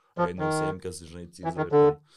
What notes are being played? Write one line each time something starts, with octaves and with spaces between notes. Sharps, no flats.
F3
D#3
E3
D#3
D3